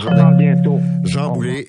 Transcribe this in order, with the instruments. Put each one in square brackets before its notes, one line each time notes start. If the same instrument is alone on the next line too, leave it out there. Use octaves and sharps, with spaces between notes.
[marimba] C#3 F3